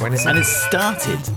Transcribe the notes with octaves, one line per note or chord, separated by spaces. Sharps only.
D#7
F#6
D#7
D7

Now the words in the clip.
When is it? And it's started